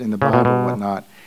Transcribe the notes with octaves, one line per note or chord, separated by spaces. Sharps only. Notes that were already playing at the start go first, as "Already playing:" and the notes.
C#3
B2
B2